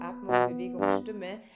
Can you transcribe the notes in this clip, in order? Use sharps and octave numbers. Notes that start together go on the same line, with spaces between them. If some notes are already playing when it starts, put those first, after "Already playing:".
Already playing: B3
B2 B3
G2